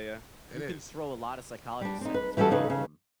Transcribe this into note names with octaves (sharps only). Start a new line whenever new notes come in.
G3 D4
C4 D#4
B4
E3 G3 C#4 F#4 A4
C#3 D#4 G#4 B4
C#3